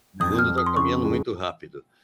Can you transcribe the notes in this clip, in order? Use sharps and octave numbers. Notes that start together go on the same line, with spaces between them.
F2 D#6
F6
F2
D#6
C6
C#3 C#6
G#3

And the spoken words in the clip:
É. O mundo está caminhando muito rápido.